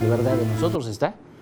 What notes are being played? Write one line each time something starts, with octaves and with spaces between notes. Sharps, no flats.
A2 F4
E4
E4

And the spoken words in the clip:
De verdad, de nosotros está